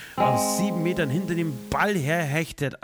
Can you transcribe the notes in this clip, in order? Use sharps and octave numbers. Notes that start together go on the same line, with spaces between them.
G#3 C4